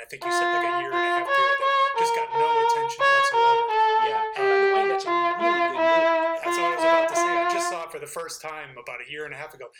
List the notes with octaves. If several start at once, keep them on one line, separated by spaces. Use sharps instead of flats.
F4
F4
C#5
C#5
A#4
A#4
C#5
A#4
A4
G4
F4
F4
E4
F4
E4
F4